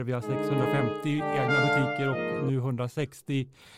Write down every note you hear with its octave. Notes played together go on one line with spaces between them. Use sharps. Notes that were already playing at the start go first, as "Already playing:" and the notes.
D3 G#3 D#4 G#4
D3 G#3 D4 G4
F5
F5
G#2 F3 A#3 D#5